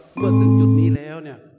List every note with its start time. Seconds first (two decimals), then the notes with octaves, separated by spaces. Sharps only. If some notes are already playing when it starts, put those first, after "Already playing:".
0.17 C4
0.20 A2
0.23 G#3